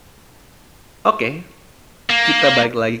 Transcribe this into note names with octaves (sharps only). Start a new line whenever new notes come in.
A#3